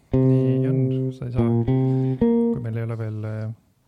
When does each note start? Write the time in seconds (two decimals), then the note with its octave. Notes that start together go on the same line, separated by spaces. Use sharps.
0.13 C3
1.38 A#2
1.68 C3
2.21 A#3